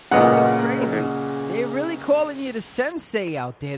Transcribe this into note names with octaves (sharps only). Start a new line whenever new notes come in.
A#2 C#3 B3 D#5 F#5